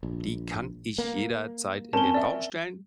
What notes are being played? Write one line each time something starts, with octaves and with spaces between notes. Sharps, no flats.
A#1
A#3
C4 C#4 A#4 A5 G7
D5 E5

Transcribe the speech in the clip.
die kann ich jederzeit in den Raum stellen